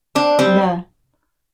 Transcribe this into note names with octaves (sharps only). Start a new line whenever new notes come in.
C4 D4
G3 C4